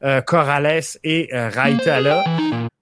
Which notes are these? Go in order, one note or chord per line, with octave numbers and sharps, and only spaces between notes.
A#3
C5
G#4
G5
E3
D#4
A#2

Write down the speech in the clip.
Corrales et Raitala.